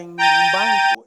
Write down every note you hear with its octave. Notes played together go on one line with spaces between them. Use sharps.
G5 A#5 G6 A6 D#7